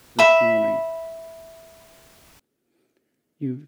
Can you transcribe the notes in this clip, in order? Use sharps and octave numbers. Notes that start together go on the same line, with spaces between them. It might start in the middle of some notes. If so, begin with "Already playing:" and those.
E5 B5